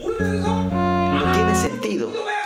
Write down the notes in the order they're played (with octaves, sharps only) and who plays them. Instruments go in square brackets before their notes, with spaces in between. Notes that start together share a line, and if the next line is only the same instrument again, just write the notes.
[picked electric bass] F#2
F#2
[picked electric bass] F#2 [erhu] F4
[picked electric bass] F2 [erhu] F#4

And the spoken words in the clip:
no tiene sentido.